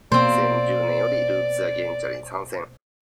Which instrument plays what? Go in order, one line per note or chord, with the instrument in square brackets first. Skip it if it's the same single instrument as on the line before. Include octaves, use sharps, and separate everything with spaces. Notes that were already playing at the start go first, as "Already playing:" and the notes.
[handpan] B2 A#3 [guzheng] C4 C5 [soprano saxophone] D5